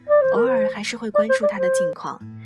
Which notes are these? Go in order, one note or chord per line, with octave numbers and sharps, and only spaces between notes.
D5
C5
A#4
C5
D5
C5
D5
C5